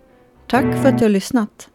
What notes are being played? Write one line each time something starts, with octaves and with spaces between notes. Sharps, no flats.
E2 B2 A3